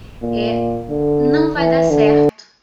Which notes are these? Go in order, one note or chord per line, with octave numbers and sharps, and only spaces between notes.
A#2
D3
E3
D3